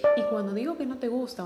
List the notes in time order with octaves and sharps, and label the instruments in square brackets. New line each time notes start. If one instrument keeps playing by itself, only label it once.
[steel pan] D5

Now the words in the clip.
Y cuando digo que no te gusta